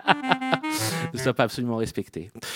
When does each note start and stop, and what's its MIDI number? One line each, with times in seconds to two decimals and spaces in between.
0.06 0.21 62
0.22 0.35 60
0.41 0.56 60
0.63 0.76 63
0.79 0.87 45
0.91 1.07 52
1.17 1.28 48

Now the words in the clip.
soient pas absolument respectés.